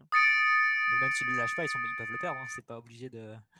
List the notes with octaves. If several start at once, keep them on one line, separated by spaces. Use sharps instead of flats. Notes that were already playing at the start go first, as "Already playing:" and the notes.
D#6 A6 C#7 D7